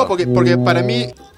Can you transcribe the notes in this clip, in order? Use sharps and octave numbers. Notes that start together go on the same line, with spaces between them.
B2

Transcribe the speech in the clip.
No, porque, porque para mí,